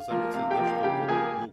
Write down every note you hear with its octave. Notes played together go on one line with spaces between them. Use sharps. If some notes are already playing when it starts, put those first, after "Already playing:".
Already playing: F5
F3 A#3
C3 F5
G4 G5
F3 A#3
F5
C#3 G4 G5
F3 A#3 G#4 G#5